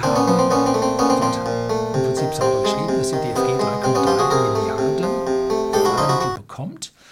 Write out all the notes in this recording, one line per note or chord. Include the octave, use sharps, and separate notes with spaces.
A#2 C4 D4
B3 C#4
F3 B3
C4
A#2 B3 C#4
C4
A3
C4
A#2 B3 C#4
C4
F3 C4
A#2
A3
C3
D#3
C3 C4
G#3
C3
D#3
C3 B3
G#3
C3 C4
B3 C#4
F3 F4 G4
F#4 G#4
C3 G#4 A#4
A3
C3
F3
C3
A3
G#2 G4 A4
E4 F#4
F3 D#4 F4
E4 F#4
F#4